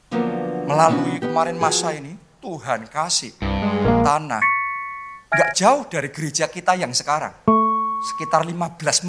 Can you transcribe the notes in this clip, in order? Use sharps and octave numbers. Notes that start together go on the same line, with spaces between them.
D3 F3 F#3 A#3 B3 D4
C3 D#3 B3 C#4 D4 F#4
B3 G4
F3 F#4 G#4
C2 G2
G#3
A#1 A#3 A#4 F5
C#6 A6 B6 C#7
E5 G#5 F6 G#6 A#6 D7
A3 C#6